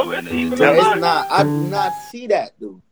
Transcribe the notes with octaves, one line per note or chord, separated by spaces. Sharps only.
E2
E3
G4
G5
D3
G#5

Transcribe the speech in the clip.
out, man. It's The- even the- bro, that it's not. I do not see that, dude.